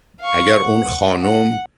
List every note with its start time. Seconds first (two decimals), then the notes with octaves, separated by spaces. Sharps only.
0.20 F5 C#6
0.63 F#5
1.22 F#5